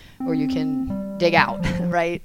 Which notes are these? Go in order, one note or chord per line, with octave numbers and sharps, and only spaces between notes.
C4
G3
G3
F3